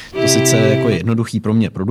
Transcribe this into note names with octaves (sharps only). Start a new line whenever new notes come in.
C3 E4 G4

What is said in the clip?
to sice jako je jednoduchý pro mě